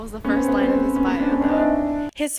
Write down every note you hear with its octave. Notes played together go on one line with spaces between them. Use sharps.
B3 C#4
C4
B3
C4
B3
B3 C#4
B3 C#4
C4 D4
B3 C#4
C4 D4
C#4 D#4
D4 E4